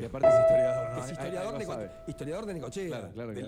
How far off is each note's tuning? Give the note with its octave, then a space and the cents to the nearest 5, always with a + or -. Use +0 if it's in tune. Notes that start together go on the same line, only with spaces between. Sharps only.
E5 -15